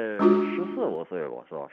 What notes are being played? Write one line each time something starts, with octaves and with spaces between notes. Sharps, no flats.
G#3 D4 F4 F#4